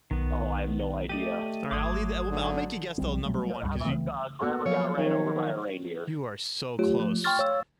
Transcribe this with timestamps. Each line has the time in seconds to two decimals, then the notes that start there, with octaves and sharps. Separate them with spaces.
0.11 B1 D#3 B3
1.09 A3 G4 D5 D#5 D#7
1.71 G#1 F#3 C6 D6 D#6 G#6
2.29 G#2 D3
2.98 B1 F3 G3 C4
3.25 B2 F#3 G3 A3
3.63 C#2 G2 G3
3.84 C#3 E3 A3 C4
4.42 A#3 B3 F#4 A4
4.65 F3 F#3 C#5 F5
4.98 D#3 C#5
6.79 F#3 A3 F4 G4 C#5
6.99 F3 A3
7.24 G5 C6 C#6 F6 A6
7.39 C#5 F5 E6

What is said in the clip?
Oh, I have no idea. All right, I'll leave that. I'll make you guess the number 1 cuz you uh, Grandma got ran over by a reindeer. you are so close.